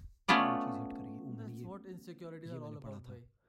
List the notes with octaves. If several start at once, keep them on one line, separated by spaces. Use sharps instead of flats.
A3 B3 C#4 F4 D5